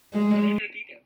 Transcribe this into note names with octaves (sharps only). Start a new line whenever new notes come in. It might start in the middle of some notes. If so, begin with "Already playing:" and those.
G#3